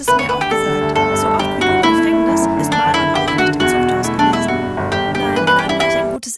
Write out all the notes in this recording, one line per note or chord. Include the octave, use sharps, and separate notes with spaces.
D2 B4
D2 C#5
B4
D3 G4
G3 A4
D3
D2
G1 A4
G2
G1
G1 G4
G2
F#4
G1
A3 E4
A3
A3
F#2
F#2
D3
D3 D4
F#1
E4
D3
F#1 G4
D3 E4
F#4
D3
E2 F#4
B2
B2
A3 E4
E2 D4
B2 E4
G2 F#4
G2
G1
G1 G4
D3
G4
G1
E3 B4
G2 B4
G4
G3 E4
G3 E4
G3